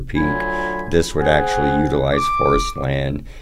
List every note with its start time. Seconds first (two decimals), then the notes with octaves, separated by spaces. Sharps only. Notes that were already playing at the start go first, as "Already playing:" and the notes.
0.16 D2 F#3 F4 G#5 B5
1.19 C4 G#4 F#5 G#5
2.14 D6